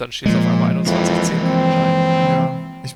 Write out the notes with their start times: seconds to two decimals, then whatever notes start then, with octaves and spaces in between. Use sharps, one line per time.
0.26 A#2 F3 G#3
0.87 F2 E3 A#3 E4
1.43 C4